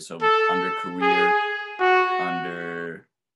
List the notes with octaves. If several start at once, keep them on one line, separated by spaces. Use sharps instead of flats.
A4
G#4
F#4